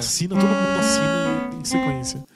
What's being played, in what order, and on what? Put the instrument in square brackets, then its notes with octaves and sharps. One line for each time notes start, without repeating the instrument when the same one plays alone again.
[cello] G3 [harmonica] C#4
[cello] A3
B3
C4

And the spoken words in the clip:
assina, todo mundo assina e em sequência.